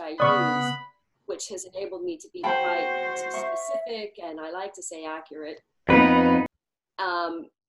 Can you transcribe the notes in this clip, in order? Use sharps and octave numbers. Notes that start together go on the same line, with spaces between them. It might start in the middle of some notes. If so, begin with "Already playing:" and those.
C#3 B3 D5 B5 C#6 D#6 F6
F#4 C5 G5 A5 B5
E5 C#6
F2 B3 D#4 B4 B5